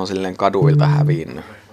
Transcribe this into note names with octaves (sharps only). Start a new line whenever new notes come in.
D3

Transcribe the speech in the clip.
on silleen kaduilta hävinnyt.